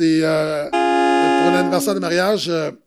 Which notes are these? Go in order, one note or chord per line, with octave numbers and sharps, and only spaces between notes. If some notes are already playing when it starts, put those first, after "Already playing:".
C#4 F4 G#4